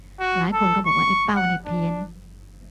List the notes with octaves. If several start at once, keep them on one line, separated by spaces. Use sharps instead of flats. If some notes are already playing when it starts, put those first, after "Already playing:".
F#4
A4
C#6
F#5
D4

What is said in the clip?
หลายคนก็บอกว่าไอ้เป้านี่เพี้ยน